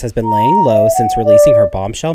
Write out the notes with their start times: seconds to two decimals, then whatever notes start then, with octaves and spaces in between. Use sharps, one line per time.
0.24 A#5
0.67 E5
0.93 F#5
1.24 D5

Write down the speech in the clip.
has been laying low since releasing her bombshell